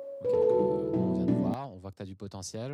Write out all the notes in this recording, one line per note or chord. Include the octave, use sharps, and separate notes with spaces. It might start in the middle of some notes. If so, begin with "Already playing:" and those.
Already playing: C#5
B2 A3 A4 B4
A4
F#4
C#3 G3 E4
B2 F#3 A3 E4
B2 G3 D4